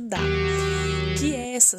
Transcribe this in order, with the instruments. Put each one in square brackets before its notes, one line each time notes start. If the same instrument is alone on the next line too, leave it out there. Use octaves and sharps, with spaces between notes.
[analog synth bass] D#2 [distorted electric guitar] F#3 [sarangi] G4